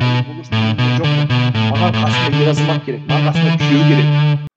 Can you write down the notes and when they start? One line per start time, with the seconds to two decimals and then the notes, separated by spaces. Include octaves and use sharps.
0.01 B2
0.52 A2
0.78 B2
1.04 D3
1.30 B2
1.55 A2
1.75 A2
1.94 A2
2.06 A2
2.13 B2
2.32 D3
2.57 D3
3.09 D3
3.35 E3
3.60 D3